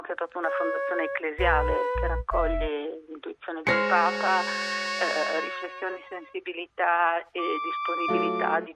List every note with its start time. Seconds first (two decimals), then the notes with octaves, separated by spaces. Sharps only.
0.43 C#5
1.39 B1 B4
1.95 A#1
2.31 F1 E5
3.67 G#3 F#4 C5 C#5 F6 A#6 C#7
7.38 D6
8.08 F#3 A3 F4